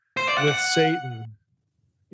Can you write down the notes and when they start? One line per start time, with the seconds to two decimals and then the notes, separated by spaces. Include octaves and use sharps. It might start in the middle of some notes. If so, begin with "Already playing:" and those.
0.17 C5
0.27 D5
0.38 F#5
0.48 F#5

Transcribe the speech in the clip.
with Satan